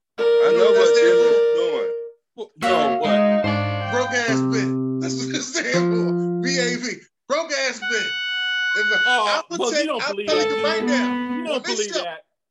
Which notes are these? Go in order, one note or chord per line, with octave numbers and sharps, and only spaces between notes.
A#4 D5
A#3 F#4 C#5 E5 F5
G#3 D#4
G#2 D4 C5 D5
G5
C3
F3
F#5
A4
B3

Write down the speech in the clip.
I know know what that what Dennis for? doing. No, what? Broke ass Ben. That's what it stands for. BAV. Broke ass Ben. If I, Oh, I would well, say, you don't I'm believe telling that, you do right you? now. You on don't this believe show- that.